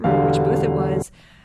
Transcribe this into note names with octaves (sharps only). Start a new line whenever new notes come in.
E1 E2 D3 G3 F5